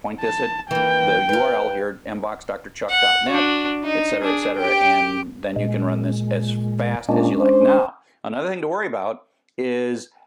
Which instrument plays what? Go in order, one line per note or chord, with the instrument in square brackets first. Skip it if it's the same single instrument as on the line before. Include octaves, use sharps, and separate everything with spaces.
[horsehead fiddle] A5
[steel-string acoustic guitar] E3 A#3 [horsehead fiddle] G5
[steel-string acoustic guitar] B4 F5
[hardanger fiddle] F#5
D4 F#4
D#4
D4 G#4
G4 G5
[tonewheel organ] A#2 G#3
[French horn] A#2 [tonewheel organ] G#3 C#4 D4
[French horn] C5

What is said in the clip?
Point this at the URL here, mboxdrchuck.net, et cetera, et cetera, and then you can run this as fast as you like. Now, another thing to worry about is